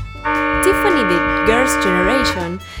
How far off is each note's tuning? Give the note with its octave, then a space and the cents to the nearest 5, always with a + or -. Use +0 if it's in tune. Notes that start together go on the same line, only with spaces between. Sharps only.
D4 +35 A#4 +0 C#5 +0